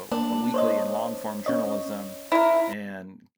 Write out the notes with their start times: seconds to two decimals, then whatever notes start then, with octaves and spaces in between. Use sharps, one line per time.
0.12 A#3 D4
0.54 C5 C#5 D#5
1.46 C#4 C#5 D#5
2.32 E4 A#4